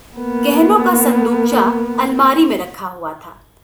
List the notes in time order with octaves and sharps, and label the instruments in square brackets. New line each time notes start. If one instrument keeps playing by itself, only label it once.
[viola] A#3 B3